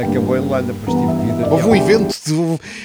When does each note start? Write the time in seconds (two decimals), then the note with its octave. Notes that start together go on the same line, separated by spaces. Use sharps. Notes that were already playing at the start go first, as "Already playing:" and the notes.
0.03 G2 D3 A#3 G5
0.87 G2 E3 B3 A#5
0.97 F#5
1.08 E5
1.19 E5
1.29 E5
1.43 D5
1.57 E5
1.71 E2 D3 G3 G5